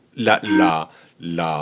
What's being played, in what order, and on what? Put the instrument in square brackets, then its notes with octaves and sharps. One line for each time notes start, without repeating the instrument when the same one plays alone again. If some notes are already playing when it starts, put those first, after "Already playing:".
[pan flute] D#4